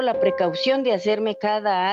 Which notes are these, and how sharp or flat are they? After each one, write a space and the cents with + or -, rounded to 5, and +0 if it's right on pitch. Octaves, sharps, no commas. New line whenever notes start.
C5 +35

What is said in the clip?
la precaución de hacerme cada